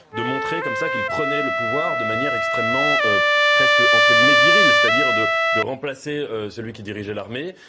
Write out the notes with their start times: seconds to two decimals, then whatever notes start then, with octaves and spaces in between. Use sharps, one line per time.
0.14 A4
0.62 C5
1.09 E5
3.00 D5
4.88 E5